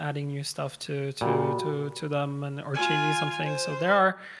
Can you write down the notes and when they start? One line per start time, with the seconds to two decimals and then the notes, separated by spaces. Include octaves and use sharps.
1.21 A#2 G3 G#3 F#4
2.75 F4 G#5
3.45 C5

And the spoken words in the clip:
adding new stuff to to to to them and or changing something. So there are